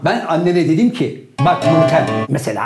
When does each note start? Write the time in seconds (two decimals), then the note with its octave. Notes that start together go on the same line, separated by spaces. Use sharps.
1.38 C#4
1.62 C3 D4 E5
1.88 G3
2.07 A2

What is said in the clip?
ben annene dedim ki bak Nurten mesela